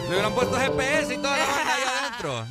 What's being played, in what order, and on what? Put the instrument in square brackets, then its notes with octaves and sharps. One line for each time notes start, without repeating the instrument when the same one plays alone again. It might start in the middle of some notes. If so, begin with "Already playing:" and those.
Already playing: [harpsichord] C3 [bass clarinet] F3
[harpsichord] C2
G2
D3
[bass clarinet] F3
[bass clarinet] G3 [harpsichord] D4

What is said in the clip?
Le hubieran puesto GPS y toda la vaina ahí adentro.